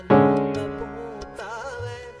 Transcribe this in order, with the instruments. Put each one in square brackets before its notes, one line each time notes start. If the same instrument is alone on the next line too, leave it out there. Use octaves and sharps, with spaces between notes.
[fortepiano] D3 G#3 C#4